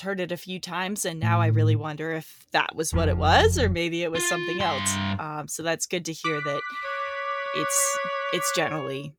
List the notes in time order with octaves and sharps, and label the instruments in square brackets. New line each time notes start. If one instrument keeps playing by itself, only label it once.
[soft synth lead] A2
[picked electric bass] F#1 F2 F3
[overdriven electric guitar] F4
G2 C6
[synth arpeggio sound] D6 F#6 B6
[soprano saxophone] C#5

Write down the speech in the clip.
heard it a few times, and now I really wonder if that was what it was, or maybe it was something else. Um, so that's good to hear that it's it's generally